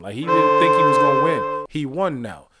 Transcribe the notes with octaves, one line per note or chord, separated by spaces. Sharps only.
D3 C5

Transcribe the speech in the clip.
Like he didn't think he was going to win. He won now.